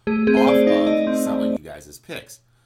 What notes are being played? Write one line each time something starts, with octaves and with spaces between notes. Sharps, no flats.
A3 G#4
C4 G#4
C5
A3 D5
D#4 D5
A3 D#5
C4
A3